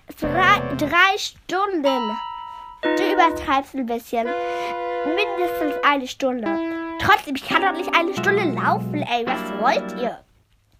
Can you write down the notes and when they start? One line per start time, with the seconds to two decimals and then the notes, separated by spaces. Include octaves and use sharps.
0.23 E1 C3 A3 B3 C#5 D5
1.85 A#5 B5 E6
2.83 D#4 F4 B4 D#5
4.25 F4 B4
6.46 E4
7.51 C4 D4 G4 C#5 F#5 A#5
8.17 B1 G#3 F4 F#4 E5
9.27 F#3 G3 A#3 D4 E4